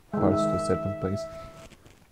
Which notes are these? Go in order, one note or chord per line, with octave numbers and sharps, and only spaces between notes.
D#3 G#3 E5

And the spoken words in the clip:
parts to a certain place.